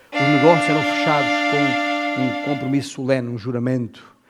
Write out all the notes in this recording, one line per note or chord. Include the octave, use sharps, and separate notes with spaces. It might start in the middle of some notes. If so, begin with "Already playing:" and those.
D4 F5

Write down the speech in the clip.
os negócios eram fechados com um compromisso solene, um juramento